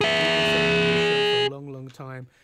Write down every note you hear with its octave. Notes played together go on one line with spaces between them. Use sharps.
G#4 E5